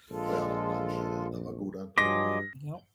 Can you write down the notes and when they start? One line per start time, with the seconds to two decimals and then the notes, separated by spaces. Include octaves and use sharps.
0.10 A#1 G#3 F4 A4
1.98 G2 F3 F#3 G#4 D#5 C6 D6 A#6